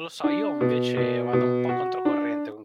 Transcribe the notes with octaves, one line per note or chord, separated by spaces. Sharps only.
D4
B2
B2
B2
F#4
D4